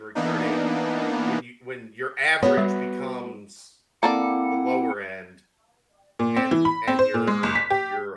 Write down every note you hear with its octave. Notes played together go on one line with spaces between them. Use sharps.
E3 A#3 B3 D4 D#4
B3 F#4 C#5
G3
A#3 C4 E4 A4 D5 F#5
A#2
C4
E3
B5
C4
C5
A#2
G#3
F#1
B6
G4